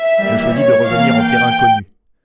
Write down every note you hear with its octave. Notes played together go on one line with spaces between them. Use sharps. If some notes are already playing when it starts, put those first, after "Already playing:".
Already playing: E5
E3 G3 A#3
C#5
E3 A#3 F5
G5